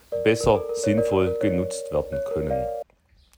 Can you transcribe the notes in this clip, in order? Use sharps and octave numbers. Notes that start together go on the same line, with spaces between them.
A#4 D5
A#4
A4
A#4
C#5
A#4 D5
A#4
A#4
C#5
C#5
A#4
D5 F5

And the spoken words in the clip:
besser sinnvoll genutzt werden können.